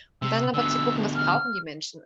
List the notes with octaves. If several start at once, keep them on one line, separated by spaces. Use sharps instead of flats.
C3 E6
B2 D3 E6
F6